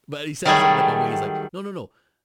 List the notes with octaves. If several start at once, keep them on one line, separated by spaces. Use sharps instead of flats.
D#3 F#3 G3 A3 G#4